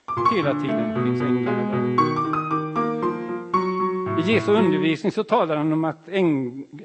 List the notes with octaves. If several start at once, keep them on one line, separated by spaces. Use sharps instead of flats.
D6
A#2 C6
C#6
D3
A3
B2
B2
G#3
B2
D#3 C#6
D6
D#3
D#6
D#3 D6
A#3 D6
F3 C6
F3
F#3 C#6
F#3
A2
A2
F#3